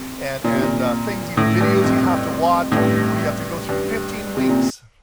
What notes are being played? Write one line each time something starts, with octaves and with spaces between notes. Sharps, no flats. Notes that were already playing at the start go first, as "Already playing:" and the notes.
Already playing: C3
A#2
C3
A#2
A2
G2
F2
A2
G2
G2
C3
A#2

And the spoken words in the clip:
and, and uh, things, even videos you have to watch, where you have to go through 15 weeks